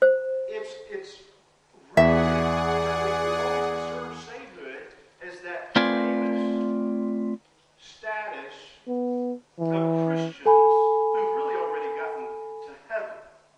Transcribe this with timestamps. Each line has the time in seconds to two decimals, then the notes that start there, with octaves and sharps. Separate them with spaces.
0.02 C5
1.97 E2 G#4 D5 E5 F#5
5.76 A3 C4 F4 B4 D5 G#5
8.88 B3
9.59 E3
10.46 A4 G#5 B5